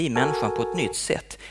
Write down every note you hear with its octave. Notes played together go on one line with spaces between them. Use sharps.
F#4 A4 A#4 G#5 A5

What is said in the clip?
i människan på ett nytt sätt.